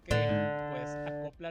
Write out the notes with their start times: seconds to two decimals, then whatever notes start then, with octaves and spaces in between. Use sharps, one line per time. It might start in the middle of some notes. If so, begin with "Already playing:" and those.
0.10 A2 D3
0.29 G#2